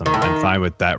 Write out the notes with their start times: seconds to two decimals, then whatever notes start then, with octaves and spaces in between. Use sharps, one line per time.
0.06 D#3
0.14 A2
0.22 D#3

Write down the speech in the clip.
I'm I'm fine with that.